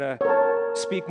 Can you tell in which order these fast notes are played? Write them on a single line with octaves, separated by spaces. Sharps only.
C#5 A#4 A5